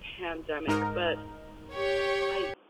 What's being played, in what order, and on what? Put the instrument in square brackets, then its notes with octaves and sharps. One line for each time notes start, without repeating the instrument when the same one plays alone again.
[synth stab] G#2 D#4 A#4
[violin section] G4 C#5